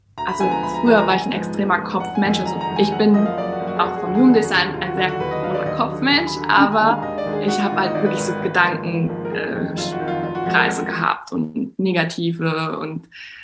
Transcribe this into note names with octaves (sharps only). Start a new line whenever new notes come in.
D2 A#5
B5
D3 F3 G#3 B3 G#5
A#5
D2 B5
A#5
D3 F3 G#3 B3 A#5
A#5
A#1 G#5
G#2 F3 B3
A#1
G#2 F3 B3
F1 F#5
G#5
F2 D#3 G#3
G#5
F1 A#5
A#5
F2 D#3 G#3
G#5
F#1 F#5
F#2 F3 A#3 D#5
F5
F#1 D5
F#4
F#2 F3 A#3
F#4
G#4
F1 F#4
G#4
D#2 D3 F#3 F#4
G#4
F#4
F1 G#4
F#4
D#2 D3 F#3
D#2 F4
F#4
D3 F#3 D4 F#4
F#4
D#2 B4
D#5
D3 F#3 D4 F5
D5
D#2 D#5
D3 F#3
D#2 G#5
B5
D3 F#3
A#5
G#5
D#2 A#5
G#5
D#3 G#3 D4
F5
D#2 D#5
D5
D#3 G#3 D4
G#4
G#1 F#4
F4
G#2 D#3
D#5
G#1 D5
B4
G#2 D#3 A#4
B4
G#1
G#2 F3 A#3
G#1
G#2 F3 A#3
A#4
F#1 G#4
F2 D#3
F#1 F4
F#4
F2 D#3
F4
F1 F4
F#4
F2 F3 G#3 F#4
A#4
F1 A#4